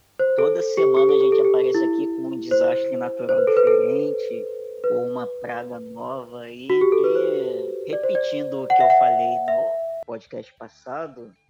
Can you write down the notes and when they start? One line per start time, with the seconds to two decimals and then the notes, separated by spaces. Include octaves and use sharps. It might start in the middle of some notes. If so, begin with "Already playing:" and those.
0.19 C5
0.39 A4
0.77 G4
0.97 G4
1.09 A4
1.21 G4
1.32 A4
1.45 G4
1.75 E4
2.51 C5
3.29 C5
3.38 B4
3.47 A4
3.57 B4
3.67 A4
4.84 B4
6.70 F#4
6.81 G4
6.92 A4
7.04 B4
7.15 C5
7.93 D5
8.04 C5
8.15 D5
8.70 F#5
8.80 E5
8.90 F#5
9.48 E5